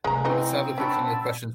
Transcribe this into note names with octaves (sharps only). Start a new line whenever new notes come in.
C3 G#3 A3 G#5 A#5
E3 C4 D#4
C#4 D4 F#4 A5 B5 E6